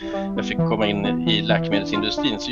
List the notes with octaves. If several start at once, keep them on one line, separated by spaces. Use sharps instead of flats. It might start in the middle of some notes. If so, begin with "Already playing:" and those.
Already playing: G3 E4
G3
B3
E3
E3
B3
E3
E3
D4
F4
D4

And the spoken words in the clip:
jag fick komma in i läkemedelsindustrin. Så